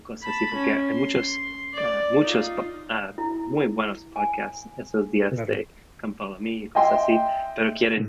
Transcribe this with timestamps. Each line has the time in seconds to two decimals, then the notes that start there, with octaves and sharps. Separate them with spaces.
0.22 A5 B5
0.54 C#4
0.90 C6
1.73 D5
2.22 D#4 F4
3.18 E4
4.16 G#5
6.75 D#5 E5 G5 C6